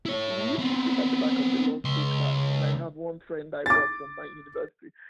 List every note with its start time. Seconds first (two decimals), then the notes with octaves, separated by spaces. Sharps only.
0.06 E4 C#5
0.59 B3 C4
1.85 C#2 C6
3.66 D6 A6